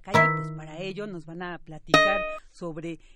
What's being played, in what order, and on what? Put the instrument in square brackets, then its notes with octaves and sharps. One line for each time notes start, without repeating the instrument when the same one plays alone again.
[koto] D#3 E4 E5
[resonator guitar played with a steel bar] D#5